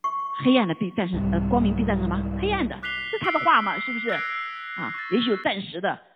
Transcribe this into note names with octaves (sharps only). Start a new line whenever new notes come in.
C#6
C2 G#2 G3
D6 F#6 B6 C7 F7 G7
E6 C7 D7 F#7
E6 F#6 G#6 A#6 C7 D7
C#6 A6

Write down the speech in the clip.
黑暗的必战胜呃，光明必战胜什么？黑暗的。是他的话嘛？是不是？啊，也许有暂时的